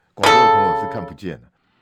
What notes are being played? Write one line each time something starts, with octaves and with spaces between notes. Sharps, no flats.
C#3 A4